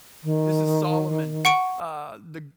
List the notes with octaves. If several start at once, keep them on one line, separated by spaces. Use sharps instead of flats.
D#3
F#5 C#6 D7